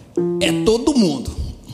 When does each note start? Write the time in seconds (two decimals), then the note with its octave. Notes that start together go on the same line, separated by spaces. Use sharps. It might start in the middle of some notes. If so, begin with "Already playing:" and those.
0.17 F3
0.46 E3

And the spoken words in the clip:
É todo mundo.